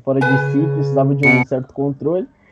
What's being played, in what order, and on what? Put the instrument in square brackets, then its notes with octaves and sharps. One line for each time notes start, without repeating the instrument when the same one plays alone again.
[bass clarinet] C#3 [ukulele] B4 G#5
[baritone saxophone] B2 [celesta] C#7 D7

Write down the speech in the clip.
fora de si, precisava de um certo controle.